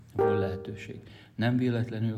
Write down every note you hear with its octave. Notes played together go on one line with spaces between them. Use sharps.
G4 A#4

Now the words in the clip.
van lehetőség. Nem véletlenül,